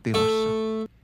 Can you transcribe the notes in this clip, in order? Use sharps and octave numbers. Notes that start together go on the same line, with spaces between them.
A3